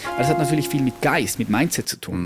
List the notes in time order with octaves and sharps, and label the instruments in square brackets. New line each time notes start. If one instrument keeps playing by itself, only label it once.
[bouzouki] C#4 F4 F5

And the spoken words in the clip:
Weil das hat natürlich viel mit Geist, mit Mindset zu tun.